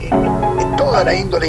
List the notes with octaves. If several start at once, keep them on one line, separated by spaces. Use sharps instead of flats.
F#2 C#3 F#3 A3 C#4 F#5
G#5
G#5
A5
G#5
F#5